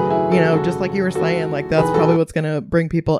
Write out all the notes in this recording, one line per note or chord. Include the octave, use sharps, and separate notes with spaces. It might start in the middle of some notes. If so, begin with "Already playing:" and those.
Already playing: G#1 F#2 C#3 F#3 A3 G#4 B4
E4 G#4
F#4 A4
G#1 F#2 C#3 G#3 F#4 A4
C#2 C#3 E3 G#3 F#4 A4
E1 E2 D#3 G#4 B4
F#4 A4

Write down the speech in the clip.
You know, just like you were saying, like that's probably what's going to bring people